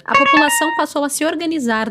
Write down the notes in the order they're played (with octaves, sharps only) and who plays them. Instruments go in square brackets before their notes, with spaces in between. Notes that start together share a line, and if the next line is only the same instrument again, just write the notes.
[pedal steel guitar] C#5
C#5
A5
A#5